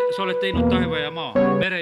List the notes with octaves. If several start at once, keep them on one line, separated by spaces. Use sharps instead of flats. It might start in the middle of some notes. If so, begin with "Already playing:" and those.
Already playing: B4
E2 B2 A#3
C#3 G3 B3 C#5